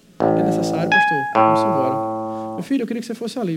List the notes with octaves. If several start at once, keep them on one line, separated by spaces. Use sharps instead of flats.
A1
G#5
A2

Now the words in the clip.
É necessário, pastor? Vamos embora. Meu filho, eu queria que você fosse ali.